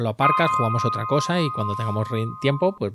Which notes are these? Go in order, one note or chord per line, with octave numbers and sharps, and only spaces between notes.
C6 D#6